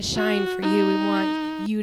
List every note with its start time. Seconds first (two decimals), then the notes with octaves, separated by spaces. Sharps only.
0.16 F#4
0.62 D#4